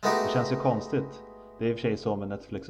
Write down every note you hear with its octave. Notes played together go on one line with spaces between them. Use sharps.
G#3 A3 B3 D#4 F#4 G4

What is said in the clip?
det känns ju konstigt. Det är i och för sig så med Netflix